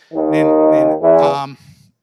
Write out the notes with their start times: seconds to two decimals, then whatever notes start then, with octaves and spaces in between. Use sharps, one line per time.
0.14 D#2 D#3
1.02 E2 E3